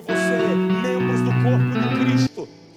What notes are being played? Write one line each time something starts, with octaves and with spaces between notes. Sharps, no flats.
F#3 E4
F#3
F#3
B2
B2
B2
A3
B3
B2 C4